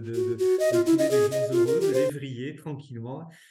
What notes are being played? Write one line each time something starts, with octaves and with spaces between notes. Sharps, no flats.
F#4
F#4
D#5
F4
E4
D#5
G#4
D#5
F4
A#4
G4
C5